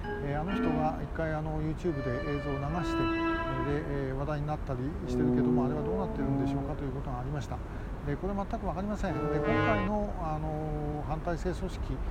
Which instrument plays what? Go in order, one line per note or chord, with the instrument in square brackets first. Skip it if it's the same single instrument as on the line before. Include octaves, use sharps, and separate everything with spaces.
[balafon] A#3 G#4
G#3 B3 C#4 E4 A4 D#5
D#5 F5 D6
[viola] D5
E4
[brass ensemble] B2
A3
C#3
[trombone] D3 [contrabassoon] D#3 [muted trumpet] A4
[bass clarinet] G#2 [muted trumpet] G#3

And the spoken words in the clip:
えー、あの人が一回あの YouTube で映像を流して で、え話題になったりしてるけどもあれはどうなってるんでしょうかということがありましたでこれ全く分かりませんで今回のあの反体制組織